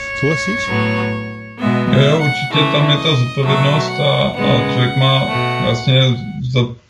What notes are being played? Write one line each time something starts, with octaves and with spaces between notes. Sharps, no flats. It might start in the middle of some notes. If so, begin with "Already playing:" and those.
Already playing: C#5
A2 F#3 B3
B2 G#3 B3 E5
E5
F#5
C#3 E3 A3 E5
D#5
B2 F#3 A3 E5
F#5
C#3 G#3 B3 F#5
B2 A3